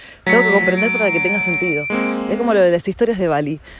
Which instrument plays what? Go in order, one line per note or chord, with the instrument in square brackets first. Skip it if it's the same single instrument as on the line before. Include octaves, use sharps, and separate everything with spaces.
[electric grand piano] F#3 A3 C#7 [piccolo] B6
[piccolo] D7
[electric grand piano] G#3 A#3 C4